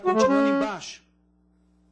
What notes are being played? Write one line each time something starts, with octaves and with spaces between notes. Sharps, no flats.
F#4
A3
C5
C#4